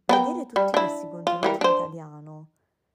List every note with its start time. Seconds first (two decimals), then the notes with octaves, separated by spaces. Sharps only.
0.09 B3 A#4 G5
0.56 G3
0.74 D4 E4
1.27 F4
1.43 E3 G3 A#4
1.61 D4 C5